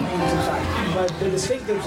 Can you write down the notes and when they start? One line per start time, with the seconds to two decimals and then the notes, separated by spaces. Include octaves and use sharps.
0.19 D#4 F#4 C5 G5